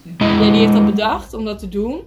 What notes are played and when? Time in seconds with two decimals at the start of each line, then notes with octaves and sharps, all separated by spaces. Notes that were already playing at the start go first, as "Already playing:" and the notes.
0.21 G#3 E4 D#5